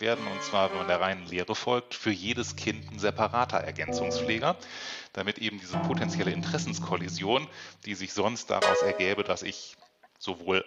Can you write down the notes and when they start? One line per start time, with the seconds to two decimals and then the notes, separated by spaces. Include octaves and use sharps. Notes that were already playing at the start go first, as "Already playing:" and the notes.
0.12 D3 C#4 D5 C6
0.70 G3
2.26 F#2 D3
3.88 A#2 B3 D5
5.73 G2 E3 F3 E5
8.62 G#4 B4 C#5 D#5